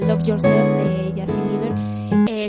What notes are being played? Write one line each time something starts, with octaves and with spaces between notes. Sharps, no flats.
E2 B4
D3 G#3 B3 E4 C#5
E2
D3 G#3 B3 E4
G#2
G#3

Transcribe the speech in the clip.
Love Yourself de Justin Bieber, eh,